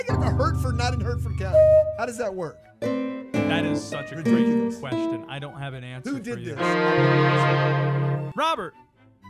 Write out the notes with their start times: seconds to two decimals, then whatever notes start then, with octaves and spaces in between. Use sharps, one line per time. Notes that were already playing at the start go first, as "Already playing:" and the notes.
0.09 E2 G#2 C3
1.53 D#5
2.82 C4 B4 D5
3.34 D2 G#2 D3 E3 C4 D4
3.92 D#5
4.25 G3 A#3
4.92 E4
6.58 D#3 F3
6.97 C#3